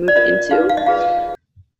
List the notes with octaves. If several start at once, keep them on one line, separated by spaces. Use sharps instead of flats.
D5
F4 A#4 D#5
D#4 F#4 B4 F5
F5
D#5
F4 G#4 B4 F5